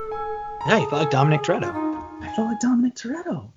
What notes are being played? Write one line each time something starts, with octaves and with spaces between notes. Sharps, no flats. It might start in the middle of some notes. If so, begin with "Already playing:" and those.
Already playing: A4
G#5
A#5
A4 A5
G#4
A4 G#5
G#4
A4
G#4
F#4
F4
D#4
G#5